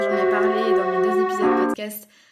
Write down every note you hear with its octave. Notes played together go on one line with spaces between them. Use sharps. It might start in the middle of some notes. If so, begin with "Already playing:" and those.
Already playing: G4 C5 E5
F#4
A#3 D4 G4 C5